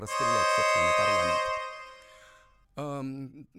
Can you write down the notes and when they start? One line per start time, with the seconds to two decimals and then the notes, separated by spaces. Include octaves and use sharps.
0.08 C5 C#5 D#5